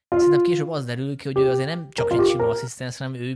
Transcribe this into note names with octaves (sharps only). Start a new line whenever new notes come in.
F4
G4
A#4
F4
G4
A#4